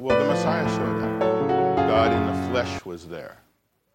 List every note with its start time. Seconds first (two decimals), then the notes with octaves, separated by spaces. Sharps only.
0.10 A2 B4 D5
0.29 F3
0.47 A2
0.65 A2
0.84 A2
1.03 A2
1.21 F#3 A4 C#5
1.40 C#3
1.49 F#4 A4
1.58 F#3
1.77 F#2 F4 G#4
1.96 F#2
2.05 F4 G#4
2.14 F#2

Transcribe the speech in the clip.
Well, the Messiah showed up. God in the flesh was there.